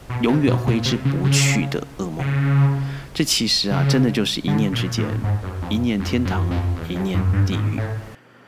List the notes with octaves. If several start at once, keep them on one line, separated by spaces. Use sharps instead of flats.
B2
C3
B2
A#2
C3
C#3
C#3
C#3
C#3
D3
A#2
A2
G#2
F#2
F2
F2
F#2
F2
E2
F2
F#2
G2
G#2
A2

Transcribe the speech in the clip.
永远挥之不去的噩梦。这其实啊，真的就是一念之间，一念天堂，一念地狱。